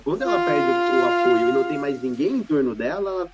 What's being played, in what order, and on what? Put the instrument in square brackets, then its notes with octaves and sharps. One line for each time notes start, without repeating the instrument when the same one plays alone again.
[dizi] F4 [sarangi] F5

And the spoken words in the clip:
Quando ela perde o- o apoio e não tem mais ninguém em torno dela, ela,